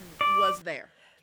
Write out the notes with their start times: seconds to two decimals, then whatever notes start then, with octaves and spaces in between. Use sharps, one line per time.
0.21 D5